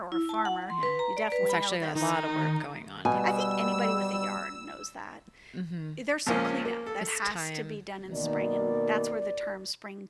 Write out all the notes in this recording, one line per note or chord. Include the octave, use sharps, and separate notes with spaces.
E4
A5
F#5
C6
B4
A#5
D5
B4
B5
D#3 D#4
B2 G3 G#5 E6
C#2 A#2 F3 A#3 C#4
A#3
A4
B2 D#3 A#3 D5